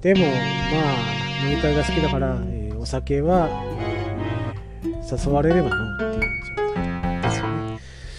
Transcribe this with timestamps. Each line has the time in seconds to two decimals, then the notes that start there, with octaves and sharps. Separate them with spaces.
0.16 C#3 F#3 A#3
1.88 F#3
3.40 F#4 B4 G#5
3.76 E4 F4 G#4 C#5 D#5 F#5
4.15 A#2 C#4 D#4 E4 D#5 E5
5.50 F#4
5.71 F6
5.99 A3
6.22 C#7
6.57 G#4
6.76 F2
7.03 F2
7.23 A1
7.43 A2